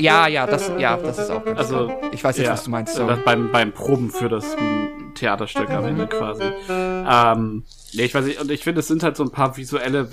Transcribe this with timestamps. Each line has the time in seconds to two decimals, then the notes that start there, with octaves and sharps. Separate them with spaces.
0.09 G#3
0.47 G#3
0.55 F#3
0.61 G3
0.69 F3
0.75 F#3
0.89 F3
1.03 D#3
1.17 G#3
1.31 A3
1.46 A3
1.60 A3
1.74 A#3
1.88 C4
2.02 D4
2.44 D#4
2.73 E4
2.87 E4
3.01 F#4
3.15 G4
3.27 G#4
3.40 G4
3.86 G4
4.14 F#4
4.42 D4
4.49 D#4
4.56 D4
5.56 C#4
5.70 C4
5.83 A#3
5.98 A3
6.12 A3
6.40 G3
6.69 F#3